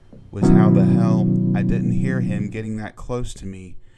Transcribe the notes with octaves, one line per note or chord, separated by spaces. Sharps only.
B2 D#3 F#3 B3 C#4 E4